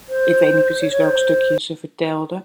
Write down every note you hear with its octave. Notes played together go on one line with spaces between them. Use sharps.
C5
C#5
C#5
C5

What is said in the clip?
ik weet niet precies welk stukje ze vertelde.